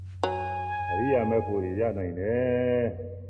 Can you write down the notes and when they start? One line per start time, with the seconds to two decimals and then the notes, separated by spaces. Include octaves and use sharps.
0.23 F#3 G#5